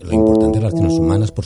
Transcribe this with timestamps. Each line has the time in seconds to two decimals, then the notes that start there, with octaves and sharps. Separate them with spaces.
0.11 A2
0.71 E3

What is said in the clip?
lo importante es relaciones humanas, por